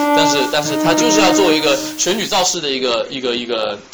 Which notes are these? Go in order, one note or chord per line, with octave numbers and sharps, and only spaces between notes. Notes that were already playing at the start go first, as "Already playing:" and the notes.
Already playing: D4
D#4